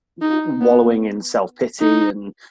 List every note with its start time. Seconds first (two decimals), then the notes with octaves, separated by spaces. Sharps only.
0.22 D#4
0.61 B3
1.80 D#4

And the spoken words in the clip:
wallowing in self pity and